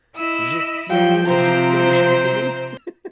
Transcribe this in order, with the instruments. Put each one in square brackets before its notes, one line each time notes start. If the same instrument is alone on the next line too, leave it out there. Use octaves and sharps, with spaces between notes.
[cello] E4 D#5 [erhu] E6
[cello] F3 F#3 [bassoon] F4 [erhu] G5
[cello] C3 C4 [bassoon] F3 [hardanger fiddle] C5 [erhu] A#5